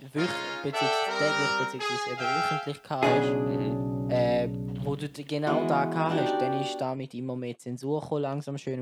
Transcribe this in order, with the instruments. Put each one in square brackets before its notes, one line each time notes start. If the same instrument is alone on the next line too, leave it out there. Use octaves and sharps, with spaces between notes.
[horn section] G#3 C#4 D#4 F4
A4 D5 E5 F#5 G5
G3 C4 A#4
G#4
G#4 E5 F5 G5
[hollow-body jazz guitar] B1 C#3 D4 G#4
[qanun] E3 G#3 B3 F#4
D4 D#4 F#4 G4
D5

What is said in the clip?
wöch beziehungsweise täglich beziehungsweise eben wöchentlich hast. Mhm. Äh, wo du genau da hast, dann ist damit immer mehr Zensur gekommen, langsam schön